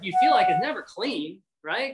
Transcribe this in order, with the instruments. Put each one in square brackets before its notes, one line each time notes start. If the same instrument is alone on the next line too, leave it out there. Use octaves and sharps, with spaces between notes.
[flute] F#5